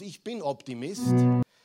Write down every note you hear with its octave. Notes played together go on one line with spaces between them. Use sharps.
B2 F#3 B3